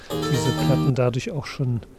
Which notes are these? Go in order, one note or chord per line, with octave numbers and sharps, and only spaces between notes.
D#2 G#4
A4
D#3 A#4
A4
D#2 G4